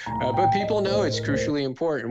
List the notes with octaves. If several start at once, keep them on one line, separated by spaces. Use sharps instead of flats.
A2 A#5
G5
A2
D#5
A2 C5
A#4
A2 C5